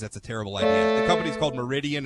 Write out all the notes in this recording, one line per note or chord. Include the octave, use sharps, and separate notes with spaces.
A3 A4 C#5 D5 F5
B4 E5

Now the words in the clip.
That's a terrible idea. The company's called Meridian.